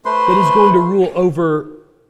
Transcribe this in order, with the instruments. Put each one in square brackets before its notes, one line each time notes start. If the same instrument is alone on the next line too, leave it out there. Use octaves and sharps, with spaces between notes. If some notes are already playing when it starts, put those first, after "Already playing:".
[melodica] A3 B4 C5 C6